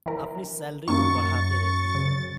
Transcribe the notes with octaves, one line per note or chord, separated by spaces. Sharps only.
E3 A#4
F#2 D#3 A#3 C#4 C#6 A6
C#3